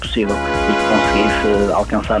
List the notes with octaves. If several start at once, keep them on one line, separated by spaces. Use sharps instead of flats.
G#3 C#4 F4 G#4 B4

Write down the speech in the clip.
possível e que conseguisse alcançar